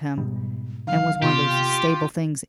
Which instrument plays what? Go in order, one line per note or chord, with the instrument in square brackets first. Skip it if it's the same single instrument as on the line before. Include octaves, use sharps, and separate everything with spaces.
[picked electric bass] G#2 B2 G3
[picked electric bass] F#1 F#2 D#3 [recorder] F5
[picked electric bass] C3 B3 [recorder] F4 [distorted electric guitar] G4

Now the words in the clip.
him, and was one of those stable things